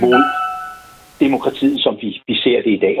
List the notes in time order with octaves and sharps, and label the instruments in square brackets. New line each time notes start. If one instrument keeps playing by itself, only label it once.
[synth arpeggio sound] F#5 E6 F#6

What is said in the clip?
mod demokratiet, som vi, vi ser det i dag.